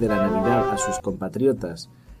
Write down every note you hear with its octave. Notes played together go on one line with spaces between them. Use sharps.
C5 E5
A3
C4 G4 C5 E5
G4
C5
F#5